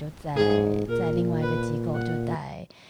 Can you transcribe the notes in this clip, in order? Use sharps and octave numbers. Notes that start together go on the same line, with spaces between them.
G#2 G#4
A#2 A#4
B4
F#5